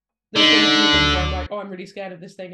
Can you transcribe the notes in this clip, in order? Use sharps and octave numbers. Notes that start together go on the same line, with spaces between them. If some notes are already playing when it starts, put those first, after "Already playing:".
D3 D#4
D2